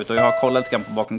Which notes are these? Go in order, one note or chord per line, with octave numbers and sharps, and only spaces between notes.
E5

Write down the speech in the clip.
ut och jag har kollat lite grann på bakom